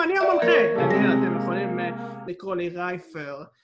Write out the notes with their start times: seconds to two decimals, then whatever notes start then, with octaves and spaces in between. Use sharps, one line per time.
0.21 D5 E5
0.42 F3 A#3 A#4 C#5
0.75 C#3 G3 A4
0.90 C3 G#3 C4 A#6
1.26 A#3